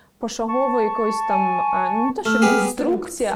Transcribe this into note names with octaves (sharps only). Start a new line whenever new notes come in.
A5 C#6
G#5
A3 F6
B3 G4 G#4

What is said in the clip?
пошагової якоїсь там е, не те, що Інструкції.